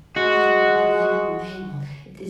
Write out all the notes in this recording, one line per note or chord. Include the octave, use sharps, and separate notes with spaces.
G#3 F#4